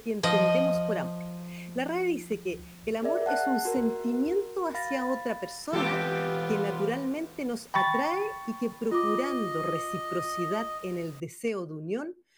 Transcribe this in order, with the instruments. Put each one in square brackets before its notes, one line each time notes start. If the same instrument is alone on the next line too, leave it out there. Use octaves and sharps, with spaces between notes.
[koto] F3 D#5
[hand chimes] G#4 A#4 D5 E5
F#5 A5 F#6
F#4 A#4
F5 B5 A6 A#6
[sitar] B2 G4 A4 [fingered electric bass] E3 G#3 [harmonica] B3 F4 B4
[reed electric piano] G5 B5 C#6 A6
[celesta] F4 D6 [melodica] D#5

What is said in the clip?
que entendemos por amor. La RAE dice que el amor es un sentimiento hacia otra persona que naturalmente nos atrae y que procurando reciprocidad en el deseo de unión